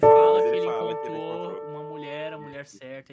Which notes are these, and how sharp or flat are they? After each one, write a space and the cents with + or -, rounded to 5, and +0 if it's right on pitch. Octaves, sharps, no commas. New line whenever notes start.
A4 +15 D5 +0